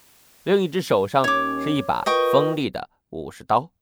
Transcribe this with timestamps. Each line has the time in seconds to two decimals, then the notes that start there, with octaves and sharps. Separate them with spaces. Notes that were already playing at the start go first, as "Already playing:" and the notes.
1.24 D#2 C#4 C#5 D6
2.06 F4 A#4 B4 D#5 G5 C#6